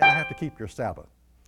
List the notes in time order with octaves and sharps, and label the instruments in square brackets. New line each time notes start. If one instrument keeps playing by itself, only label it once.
[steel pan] G5